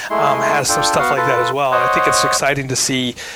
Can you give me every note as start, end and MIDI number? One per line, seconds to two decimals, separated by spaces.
0.10 0.60 56
0.10 0.60 57
0.10 0.60 64
0.10 0.60 84
0.69 0.97 62
0.69 0.97 65
0.69 0.97 69
0.69 0.97 79
0.99 1.13 59
0.99 1.13 66
0.99 1.13 77
0.99 1.13 78
1.17 1.51 65
1.17 1.51 69
1.17 1.51 71
1.17 1.51 81
1.71 2.36 72
1.71 2.36 73
1.71 2.36 75
1.71 2.36 78